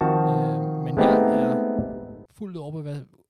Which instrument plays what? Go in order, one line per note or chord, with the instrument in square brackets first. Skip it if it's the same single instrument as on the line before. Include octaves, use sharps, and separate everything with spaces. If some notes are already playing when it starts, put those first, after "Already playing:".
[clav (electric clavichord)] D#3 F3 C4 F#4 A5
G#3 A3 B3 C4 D#4 G4